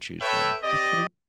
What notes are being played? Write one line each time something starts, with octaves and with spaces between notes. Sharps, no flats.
A4 B4 C#5 E5 G5
C4 G4 D5 D#5